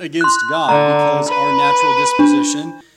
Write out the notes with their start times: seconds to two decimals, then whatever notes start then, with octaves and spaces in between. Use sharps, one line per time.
0.21 C6 F#6
0.69 D3 A#5
1.28 B4
2.19 D4